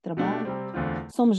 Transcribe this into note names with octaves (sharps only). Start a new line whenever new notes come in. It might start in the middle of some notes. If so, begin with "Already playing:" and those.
B2 A3 D4 G4
C3 G3 C4
E2 D3 A3 C4 F4